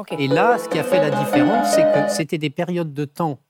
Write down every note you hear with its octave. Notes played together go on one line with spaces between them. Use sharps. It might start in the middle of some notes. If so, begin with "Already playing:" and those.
E3
E3 B4
A3
B3 C5
G#3 C#5
G#3 C5
D4 F#5
G#3 F5
D4 D#5
G#3 D5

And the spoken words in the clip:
Et là, ce qui a fait la différence, c'est que c'était des périodes de temps